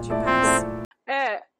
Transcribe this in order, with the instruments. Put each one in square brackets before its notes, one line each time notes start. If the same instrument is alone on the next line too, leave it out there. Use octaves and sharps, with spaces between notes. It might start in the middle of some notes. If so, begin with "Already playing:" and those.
Already playing: [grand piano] A#2
A3 E4 A4 D5
[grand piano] A#2 [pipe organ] C4
[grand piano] A3 E4 A4 D5